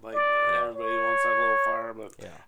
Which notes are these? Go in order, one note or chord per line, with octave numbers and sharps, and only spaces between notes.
D5
C#5